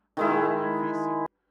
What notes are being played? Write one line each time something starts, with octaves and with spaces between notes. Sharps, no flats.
D#3 G#3 E4